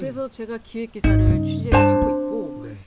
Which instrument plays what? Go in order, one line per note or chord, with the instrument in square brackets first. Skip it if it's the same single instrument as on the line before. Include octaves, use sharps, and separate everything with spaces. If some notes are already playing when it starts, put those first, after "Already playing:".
[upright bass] G#1 [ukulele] D#4
[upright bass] G2 C#3
[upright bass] G2 [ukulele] D4 C5 A5
[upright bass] C4